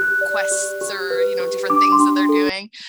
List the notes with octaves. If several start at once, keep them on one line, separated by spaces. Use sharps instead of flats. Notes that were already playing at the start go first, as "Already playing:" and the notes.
Already playing: G4 F#6
D5
G4
G4
B4
G4
D4 D6
C6
D4
A4